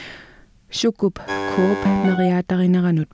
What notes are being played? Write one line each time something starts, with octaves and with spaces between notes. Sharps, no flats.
G2 G#6
G3
F#5